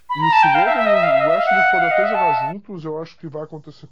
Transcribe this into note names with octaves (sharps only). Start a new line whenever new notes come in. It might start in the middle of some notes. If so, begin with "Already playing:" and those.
B5
A#5
A5
G5
F5
E5
E5
D#5
E5
F5
E5
D#5
E5
F5
F#5
F5
D#5
E5
A5